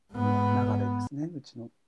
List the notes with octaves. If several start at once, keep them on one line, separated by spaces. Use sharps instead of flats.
G#2 B3